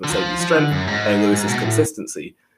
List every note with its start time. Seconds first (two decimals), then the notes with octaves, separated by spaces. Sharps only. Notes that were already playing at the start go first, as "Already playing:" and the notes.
0.04 D3
0.10 F3
0.41 F3
0.56 D3
0.72 F#2
0.87 G#2
1.33 G#2
1.48 B2
1.64 A2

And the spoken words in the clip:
Mercedes' strength and Lewis's consistency,